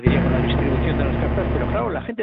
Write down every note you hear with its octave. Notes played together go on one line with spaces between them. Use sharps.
D1 C#2 A#2 F3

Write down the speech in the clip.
diríamos la distribución de las cartas pero claro la gente